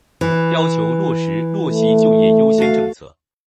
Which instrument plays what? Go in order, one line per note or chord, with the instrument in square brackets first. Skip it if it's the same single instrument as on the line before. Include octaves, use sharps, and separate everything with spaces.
[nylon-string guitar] E3
[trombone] A3
[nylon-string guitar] F#4 A4 F5